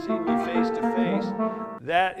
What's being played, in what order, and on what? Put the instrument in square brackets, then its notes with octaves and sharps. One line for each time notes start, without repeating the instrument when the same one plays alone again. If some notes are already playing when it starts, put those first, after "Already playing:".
Already playing: [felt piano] E4 F4
[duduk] A3
[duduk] A#3 [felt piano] G4
[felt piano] G4
[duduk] A#3 [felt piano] A4
[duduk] A#3 [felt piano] A#4
[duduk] A#3
F3
G3
A3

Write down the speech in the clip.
seen me face to face. That